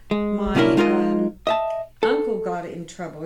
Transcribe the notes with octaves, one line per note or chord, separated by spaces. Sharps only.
G#3
C2 A#2 C#4 D4 E4 A#4
G#3 D#4 F4 A#4 C#5 D#5
D#5 E5 A5
A4